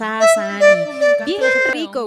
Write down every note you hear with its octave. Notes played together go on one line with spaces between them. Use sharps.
E5
D5
D5
C5